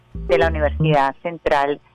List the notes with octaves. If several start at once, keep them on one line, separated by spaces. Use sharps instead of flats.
A1
G4
D2
D#3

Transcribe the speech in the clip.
de la Universidad Central